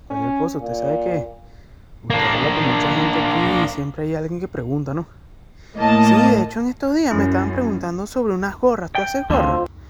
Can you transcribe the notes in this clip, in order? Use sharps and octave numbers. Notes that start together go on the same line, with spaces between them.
C#4
A#2
A#3 D4
A2 A#3 D#5 A5
F#2 C#4 E4
G5
D2 D3 D#3 C4 F4 C5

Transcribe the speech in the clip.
Cualquier cosa, usted sabe que Usted habla con mucha gente aquí y siempre hay alguien que pregunta, ¿no? Sí, de hecho en estos días me estaban preguntando sobre unas gorras. ¿Tú haces gorras?